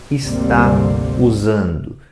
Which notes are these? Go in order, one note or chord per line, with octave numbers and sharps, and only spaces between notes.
G#1 D2 C3 G3 A#3 C4